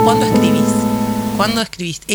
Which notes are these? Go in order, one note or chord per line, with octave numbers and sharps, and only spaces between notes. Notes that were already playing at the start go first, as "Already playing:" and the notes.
Already playing: B1 A2 F3 G#3 D4 A4
A2 G#3 B3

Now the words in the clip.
¿cuándo escribís? ¿Cuándo escribiste?